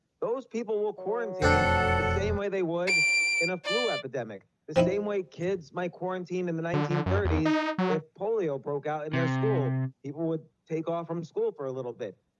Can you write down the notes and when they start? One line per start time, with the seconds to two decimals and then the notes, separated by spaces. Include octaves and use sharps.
0.98 F#3
1.42 E1 F2 A3 C4 D4 A4 F#5
2.87 D7
3.65 D5
4.76 F3 C4 D#4 E4
6.73 D3
6.90 D3
7.06 F#2
7.25 E2
7.45 D#4
7.78 F#3
9.13 C3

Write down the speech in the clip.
those people will quarantine the same way they would in a flu epidemic, the same way kids might quarantine in the 1930s if polio broke out in their school. People would take off from school for a little bit.